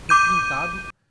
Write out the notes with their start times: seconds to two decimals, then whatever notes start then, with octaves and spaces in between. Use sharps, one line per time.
0.09 D6 G6 D#7